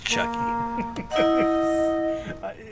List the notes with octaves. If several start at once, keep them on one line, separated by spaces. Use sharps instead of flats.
A#3
E4 D#5 F#5